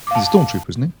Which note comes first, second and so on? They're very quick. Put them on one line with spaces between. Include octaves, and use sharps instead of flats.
D6 F5 A5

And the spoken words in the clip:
he's a stormtrooper, isn't he?